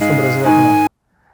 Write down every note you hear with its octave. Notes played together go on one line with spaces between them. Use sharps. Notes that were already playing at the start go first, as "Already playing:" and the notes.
Already playing: G#2 G#3 D#4 F5
G#2 D#3 G#3 G#5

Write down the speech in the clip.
чтобы развивать мозг.